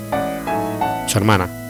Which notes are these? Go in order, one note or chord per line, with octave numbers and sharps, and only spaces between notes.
A1 D5 F#5
G#2 F#3 A3 E5 G#5
A1 F#5 A5